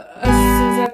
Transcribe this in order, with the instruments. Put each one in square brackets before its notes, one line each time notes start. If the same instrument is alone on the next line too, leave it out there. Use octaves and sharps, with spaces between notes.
[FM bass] A1 [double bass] G3 [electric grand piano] B3 G#5 [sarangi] B5